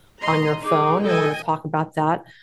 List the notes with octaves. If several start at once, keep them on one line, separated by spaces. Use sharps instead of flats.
D#5 A#5 C6
D#4 G#4 D6
A4 D#5 G5 G#5